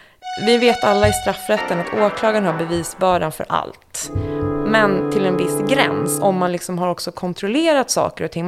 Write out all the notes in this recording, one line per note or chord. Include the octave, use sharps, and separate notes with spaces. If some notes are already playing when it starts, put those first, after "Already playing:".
F#5
C2 F2 D4 A4 A#4 A#5
G4 C#5
A3 B3 C4 D4 C5 F5
E3
C2 F#5
A2 C3 E3 F#3 G3
D3 E3 C4 G#4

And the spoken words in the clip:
Vi vet alla i straffrätten att åklagaren har bevisbördan för allt. Men till en viss gräns, om man liksom har också kontrollerat saker och ting.